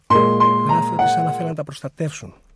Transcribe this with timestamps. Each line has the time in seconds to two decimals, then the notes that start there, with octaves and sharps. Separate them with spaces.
0.10 A#2 G#3 C6
0.40 C6
0.69 A#5
0.99 F#5